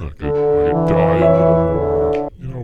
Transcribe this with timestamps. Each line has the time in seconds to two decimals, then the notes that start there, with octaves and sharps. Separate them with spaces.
0.23 D3
0.72 E3
1.21 E3 C#5 E5
1.71 D3